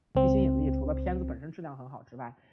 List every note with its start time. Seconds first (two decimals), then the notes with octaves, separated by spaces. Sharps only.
0.15 C#2 C4